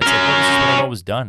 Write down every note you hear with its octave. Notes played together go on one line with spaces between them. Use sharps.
C#4 A#4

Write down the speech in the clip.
It's like, well, this is what I've always done.